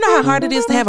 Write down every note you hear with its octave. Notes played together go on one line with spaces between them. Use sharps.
A4
C#3
E4
A#4
C#4